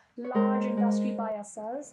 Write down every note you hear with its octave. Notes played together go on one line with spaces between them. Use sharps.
C#5
G#3 A#4 C5
G#3